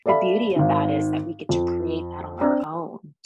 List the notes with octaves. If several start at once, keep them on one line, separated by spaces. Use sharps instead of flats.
A4 D5 E5 F5 B5
G#1 D#3
F2
C4 D4 D5 A#5